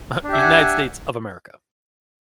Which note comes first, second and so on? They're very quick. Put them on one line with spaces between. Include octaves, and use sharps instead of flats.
D4 G4 E5 G#5 F#5